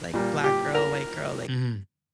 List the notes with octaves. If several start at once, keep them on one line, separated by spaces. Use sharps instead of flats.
A#2 G3 A#3
G4
A#4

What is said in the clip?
Like black girl, white girl. Like Mhm.